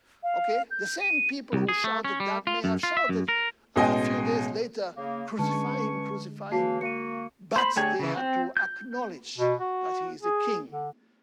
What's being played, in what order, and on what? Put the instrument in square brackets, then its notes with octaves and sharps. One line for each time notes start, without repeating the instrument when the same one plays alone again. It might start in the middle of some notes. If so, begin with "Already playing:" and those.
[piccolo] F5
G6
D#7
[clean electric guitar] C2
G#4
A3
C#4
G3
F4
F#2
F4
E5
F#2
A#4
[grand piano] A1 B2 G#3 D#5 G5 G#5
[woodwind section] C#3 A#3
[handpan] D3 G#3 [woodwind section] B3 C#4 C#6 [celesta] A5
[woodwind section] C#3 E3 A#3 [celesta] F#4 A5 C7
[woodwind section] A#3 F#4 [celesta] C#7 D#7
[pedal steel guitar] C5 B5
D3 A3 G4 G#4 C#5
C#3 E3
C4
G6
[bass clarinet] B2
F#4
G#4
D3